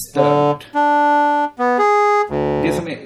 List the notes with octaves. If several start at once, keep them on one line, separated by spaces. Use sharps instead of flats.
D3
D4
B3
G#4
D2